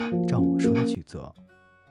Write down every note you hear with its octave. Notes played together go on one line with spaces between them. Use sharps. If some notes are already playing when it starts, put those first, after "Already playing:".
Already playing: A#3
F3
C#4
A#3